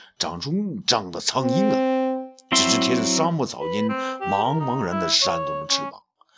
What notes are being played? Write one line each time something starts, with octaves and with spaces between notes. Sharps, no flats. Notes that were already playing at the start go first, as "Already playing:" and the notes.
C4
F#3 C4 E4 E5 C6
B4
C4
G4
A#4
D#4
E4
C#5
C#4